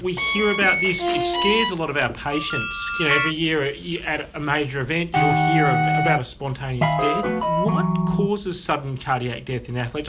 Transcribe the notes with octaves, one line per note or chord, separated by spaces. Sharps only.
C#6
C#7
F4
B5
D6
F6 E7
C#6 F6 A6 B6 C#7 D7
D#3 G4 F#5
D#3 E5 F5 G#5 B5
E4 G#4 C5 F5
F3 A3 B3 D4 F#4 B4
D#5 B5
E3 F#3